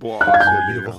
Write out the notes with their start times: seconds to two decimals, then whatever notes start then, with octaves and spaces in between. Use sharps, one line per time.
0.21 F#6
0.27 F5
0.34 G#6
0.40 G6
0.47 G#5